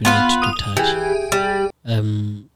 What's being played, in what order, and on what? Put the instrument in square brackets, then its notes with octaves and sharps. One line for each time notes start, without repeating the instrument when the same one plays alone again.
[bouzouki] B3 F4 B4
[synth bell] D#6 F7
[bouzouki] E3 [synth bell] G4 G#4
[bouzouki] G3